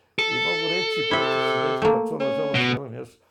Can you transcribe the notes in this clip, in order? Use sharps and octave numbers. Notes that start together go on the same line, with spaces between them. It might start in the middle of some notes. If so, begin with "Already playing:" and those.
A4
C3 E4 E5
A3 A#3
C#4
B2